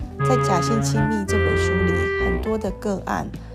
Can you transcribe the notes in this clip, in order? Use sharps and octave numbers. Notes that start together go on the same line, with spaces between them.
C#3 G#4
D4
F2 G4
B1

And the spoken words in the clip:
在《假性亲密》这本书里，很多的个案